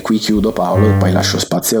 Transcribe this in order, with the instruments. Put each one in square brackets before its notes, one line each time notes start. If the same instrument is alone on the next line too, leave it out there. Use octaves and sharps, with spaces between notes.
[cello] G2